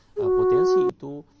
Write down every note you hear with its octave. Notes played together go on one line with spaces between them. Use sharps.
G#4
F#4